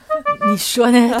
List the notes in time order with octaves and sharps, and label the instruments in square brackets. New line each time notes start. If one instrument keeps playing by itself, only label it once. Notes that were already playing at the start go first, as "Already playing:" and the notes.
[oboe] D#5
D5
D5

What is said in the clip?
你说呢？